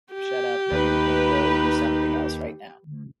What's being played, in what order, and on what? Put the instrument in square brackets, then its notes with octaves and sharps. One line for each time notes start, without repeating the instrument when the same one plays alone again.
[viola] G4
[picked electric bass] D#2 [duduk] D#4 [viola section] B4